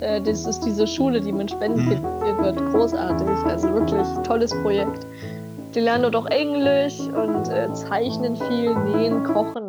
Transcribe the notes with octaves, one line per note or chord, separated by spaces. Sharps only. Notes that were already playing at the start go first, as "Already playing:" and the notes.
Already playing: E1
C#4
E2 E3 E4
F#4
E1 E4
E4
E2 E3 E4
C#4
E1 E4
F#4
E2 E3 E4
E4
E1 F#4
A4
E2 C#3 E4
C#4
E1 E4
E4
E2 C#3 E4
A4
E1 E4
E4
E2 C#3 E4
A4
F#4
E1 F#4
E2 C#3 B4
B4
A4
A1 B4
A2 E3
A1
A2 E3
A1 A4
A2 E3 F#4
A1 C#4
E4
E4
A2 E3 F#4
A4
A1
A2 E3 A3
A1 B4
A4
A2 E3 A3 B4
E4
A1 C#4
E4
A4